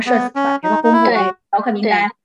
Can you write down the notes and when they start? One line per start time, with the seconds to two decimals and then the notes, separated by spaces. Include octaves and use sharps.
0.06 B3
0.36 C#4
0.64 D#4
0.84 D#4
0.93 E4
1.15 F#4